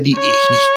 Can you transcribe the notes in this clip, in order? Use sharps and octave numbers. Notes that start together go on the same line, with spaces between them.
C#5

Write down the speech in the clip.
die ich nicht